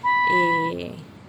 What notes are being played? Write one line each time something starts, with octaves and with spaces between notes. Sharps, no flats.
B5